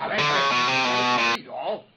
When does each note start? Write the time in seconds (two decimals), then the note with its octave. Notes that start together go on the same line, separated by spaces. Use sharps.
0.19 D3
0.36 C#3
0.52 B2
0.68 C3
0.85 B2
1.18 A#2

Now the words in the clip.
A ver, a ver. Se me carrilló.